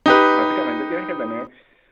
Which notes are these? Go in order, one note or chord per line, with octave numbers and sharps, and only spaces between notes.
D#4 G4 B4